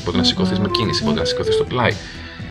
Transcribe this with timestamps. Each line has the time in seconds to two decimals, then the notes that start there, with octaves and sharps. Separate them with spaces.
0.13 B3
0.35 F#3
0.68 F4
0.86 F4
1.00 A3
1.18 B4
1.45 A4